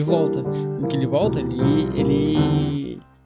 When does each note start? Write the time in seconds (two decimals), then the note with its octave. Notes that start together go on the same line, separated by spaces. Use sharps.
0.07 E3 G3 A#3 D4
0.44 D3 G3 D4
0.82 A#2 F3 A#3 E4
1.21 D2 C3 E3
1.59 C2 C3 F3 C4 E4
1.97 C2 A#2 G3 A#3 E4
2.35 E2 D3 G3 C4 G4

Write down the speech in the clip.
volta. No que ele volta, ele, ele